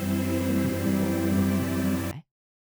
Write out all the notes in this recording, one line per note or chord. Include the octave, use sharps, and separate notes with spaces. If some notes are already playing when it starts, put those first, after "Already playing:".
Already playing: F#2 E3 G3 C4 E4 C5
D5
F#2 F#3 C4 D5